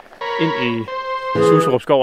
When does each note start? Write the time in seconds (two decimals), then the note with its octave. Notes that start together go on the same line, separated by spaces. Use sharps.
0.21 A#4 C#5 B5
0.88 C5
1.35 E3 G#4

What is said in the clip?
ind i Suserup skov.